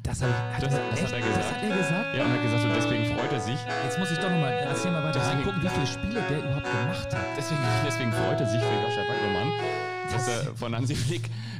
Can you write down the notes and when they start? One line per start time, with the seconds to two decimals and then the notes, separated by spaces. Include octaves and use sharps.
0.21 B2 F#3 B3
0.71 A2 F#3 B3
1.20 A2 F#3
1.70 B2 F#3 C#4
2.18 C#3 F#3 D4
2.68 A2 E3
3.17 A2 F#3 B3
3.67 C#3 E3 B3
4.16 C#3 F#3
4.65 A2 E3 C#4
5.15 B2 F#3
5.64 B2 F#3 C#4
6.13 C#3 F#3
6.64 B2 F#3
7.13 B2 F#3 E4
7.63 C#3 F#3
8.11 B2 F#3 E4
8.61 B2 F#3 G#4
9.10 A2 F#3
9.59 A2 E3 F#4